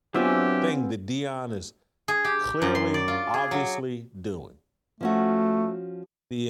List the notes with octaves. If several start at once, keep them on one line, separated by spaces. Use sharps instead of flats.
F#3 B3 C4 D4 F4 G4 E5 G#5
G#4
G4
F#2
C6
D5
F4
G#4
F#3
F3 A3 C#4 F#4